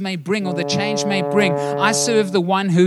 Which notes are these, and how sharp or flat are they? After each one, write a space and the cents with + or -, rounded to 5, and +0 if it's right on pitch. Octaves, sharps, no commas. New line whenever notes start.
D3 -45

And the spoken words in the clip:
may bring or the change may bring, I serve the one who